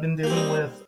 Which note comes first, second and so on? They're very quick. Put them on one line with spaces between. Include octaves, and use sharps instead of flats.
A#3 G4 C4 G3 D#4